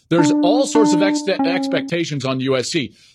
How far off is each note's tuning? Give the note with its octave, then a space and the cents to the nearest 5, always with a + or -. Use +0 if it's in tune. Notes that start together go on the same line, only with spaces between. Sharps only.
D4 +15
D4 +25
C#4 -30